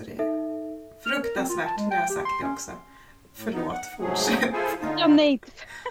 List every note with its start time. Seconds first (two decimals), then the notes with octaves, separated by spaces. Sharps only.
0.19 D#4 A4 E5
1.06 F6
1.23 A#4
1.37 C4
1.49 F4
1.66 A5
1.78 G#3
1.91 G5
2.10 G4
2.25 C6
2.42 C#4
3.35 A2
3.53 B3 D#4
3.71 F#5
4.00 G#2 C3 F3 F#3 A3 G#4
4.52 E4 F4 G#4 A4 C5 G#5
4.80 D3 D#4 F4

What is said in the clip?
det är fruktansvärt, nu har jag sagt det också. Förlåt, fortsätt. Ja, nej.